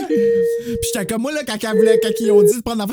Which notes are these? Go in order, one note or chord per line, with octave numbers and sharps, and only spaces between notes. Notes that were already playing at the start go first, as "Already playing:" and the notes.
A#4
A4
A#4
G#4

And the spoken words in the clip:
Puis j'étais comme moi, là, quand, elle voulait- quand ils ont dit de prendre l'enfant,